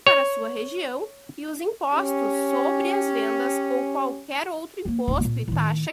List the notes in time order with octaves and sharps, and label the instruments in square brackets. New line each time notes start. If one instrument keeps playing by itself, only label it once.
[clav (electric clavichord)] C#5
[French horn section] C#4 G4
[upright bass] F3 A#3
D1 D4
A#2
A2 D#3